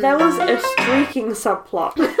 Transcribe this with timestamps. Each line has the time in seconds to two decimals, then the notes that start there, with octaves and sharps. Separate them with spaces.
0.19 F3 C#5
0.40 F4 F#4
0.64 C5
0.78 G#1 G2 D#7